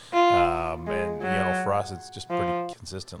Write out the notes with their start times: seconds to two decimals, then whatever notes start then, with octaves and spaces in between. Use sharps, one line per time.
0.13 F4
0.87 G#3
1.22 F#3
2.31 F3